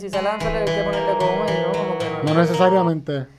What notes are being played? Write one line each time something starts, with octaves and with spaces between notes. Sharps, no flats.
G#3
E3
E3
A#3
E3
E3
F#3
A#2
A#2
A#3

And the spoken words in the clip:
Si sale Adam Sandler hay que ponerle comedy, ¿no? Como que no es... No necesariamente.